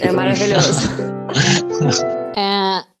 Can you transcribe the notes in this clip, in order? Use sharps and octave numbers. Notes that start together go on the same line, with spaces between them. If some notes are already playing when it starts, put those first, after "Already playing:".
Already playing: D4 A4
C3
C3
G3
F4
A4
B3
E5